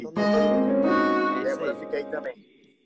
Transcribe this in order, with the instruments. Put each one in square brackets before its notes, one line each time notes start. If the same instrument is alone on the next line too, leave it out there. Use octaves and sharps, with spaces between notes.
[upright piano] G#3 [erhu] D#5
[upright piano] A#3
C4
C#4
[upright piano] D#4 [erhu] F#4